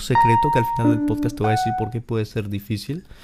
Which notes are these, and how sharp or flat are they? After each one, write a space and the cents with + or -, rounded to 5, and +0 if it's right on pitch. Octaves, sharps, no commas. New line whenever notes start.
A#5 -5
D4 +0
F#5 +5